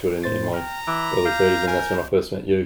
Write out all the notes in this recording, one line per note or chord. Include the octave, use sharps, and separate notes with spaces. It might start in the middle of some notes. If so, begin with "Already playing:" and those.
A2 C5 A6
G5 A#5 F6
E3 B5 D6
F5 G6
A#4 G#5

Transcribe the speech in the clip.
to it in, in my early 30s, and that's when I first met you.